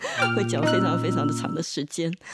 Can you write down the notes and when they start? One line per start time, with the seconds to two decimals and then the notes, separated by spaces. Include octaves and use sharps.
0.18 A#2 G5 D6 F6
0.63 A#3 C#4 D#4 E6 F#6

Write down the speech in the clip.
会讲非常非常的长的时间。